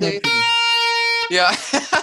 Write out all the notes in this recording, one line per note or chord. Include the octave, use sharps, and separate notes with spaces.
A#4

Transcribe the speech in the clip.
nur empfehlen. Ja,